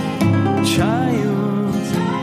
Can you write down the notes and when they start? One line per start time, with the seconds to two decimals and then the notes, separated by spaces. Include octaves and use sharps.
0.21 E4
0.33 E4
0.45 G4
0.57 E4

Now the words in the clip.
자유.